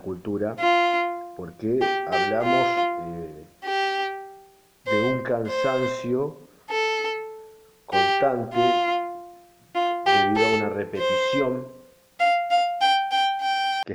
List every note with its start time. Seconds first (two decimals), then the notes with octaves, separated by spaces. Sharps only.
0.60 F4
1.81 G4
2.13 G4
2.43 F4
3.65 G4
4.87 C5
5.49 C5
6.70 A4
7.93 G4
8.53 F4
9.75 F4
10.06 G4
10.36 A4
10.98 C5
12.20 F5
12.51 F5
12.81 G5
13.11 G5
13.42 G5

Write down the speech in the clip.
cultura, porque hablamos eh, de un cansancio constante debido a una repetición que